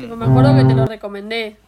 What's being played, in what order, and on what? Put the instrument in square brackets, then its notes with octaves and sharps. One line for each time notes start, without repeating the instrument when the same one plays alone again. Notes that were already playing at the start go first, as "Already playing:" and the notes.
[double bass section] A1 C3